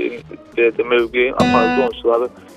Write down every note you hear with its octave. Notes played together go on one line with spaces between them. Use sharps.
B3